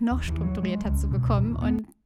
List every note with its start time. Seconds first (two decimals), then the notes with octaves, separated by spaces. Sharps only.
0.11 D#2
0.28 E3
0.43 F#3
0.63 G#3
0.85 C#2
1.11 B2
1.26 D#1
1.38 D#1
1.62 B3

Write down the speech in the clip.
noch strukturierter zu bekommen und